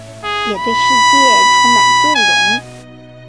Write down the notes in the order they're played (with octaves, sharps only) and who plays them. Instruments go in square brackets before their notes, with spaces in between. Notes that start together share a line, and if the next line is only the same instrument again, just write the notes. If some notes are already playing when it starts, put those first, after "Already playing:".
[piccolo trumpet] G#4
B5
G#5